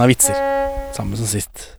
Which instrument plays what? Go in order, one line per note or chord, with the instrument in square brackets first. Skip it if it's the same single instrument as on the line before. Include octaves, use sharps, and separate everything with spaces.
[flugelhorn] C#4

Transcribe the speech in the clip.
av vitser. Samme som sist.